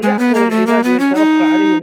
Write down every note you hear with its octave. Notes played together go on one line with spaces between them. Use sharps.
G#3
B3
A#3
A3
A#3
B3
C#4
D#4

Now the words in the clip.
يحقر العباد ويترفع عليهم